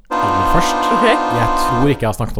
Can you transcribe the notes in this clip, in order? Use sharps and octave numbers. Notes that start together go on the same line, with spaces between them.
B3 D4 D#4 F4 C5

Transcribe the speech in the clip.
aller først. Okay. Jeg tror ikke jeg har snakket